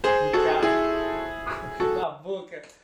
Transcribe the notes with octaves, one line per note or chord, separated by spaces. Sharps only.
G#4 C5
F#4 A4
E4 G#4
F#4 A4